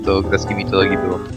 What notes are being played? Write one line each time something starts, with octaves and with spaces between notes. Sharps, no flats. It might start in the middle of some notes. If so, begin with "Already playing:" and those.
D#1
G2 G#4 G#6